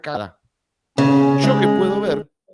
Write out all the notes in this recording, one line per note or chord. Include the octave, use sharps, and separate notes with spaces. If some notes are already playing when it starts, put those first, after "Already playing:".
C#3 C#4
G#3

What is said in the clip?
cara? Yo que puedo ver,